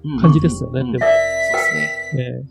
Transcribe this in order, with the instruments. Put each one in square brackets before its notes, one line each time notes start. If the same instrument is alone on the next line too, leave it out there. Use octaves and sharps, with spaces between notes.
[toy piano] C#6
[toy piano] A#4 D5 E5 [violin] B6
[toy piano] A#4 B4 G5